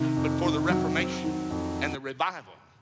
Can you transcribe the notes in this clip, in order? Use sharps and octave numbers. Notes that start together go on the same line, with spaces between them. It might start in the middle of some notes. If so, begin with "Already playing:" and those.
Already playing: C3 D#3
F2
D#3
F#3
C4
D#3
F2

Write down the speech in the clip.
but for the reformation and the revival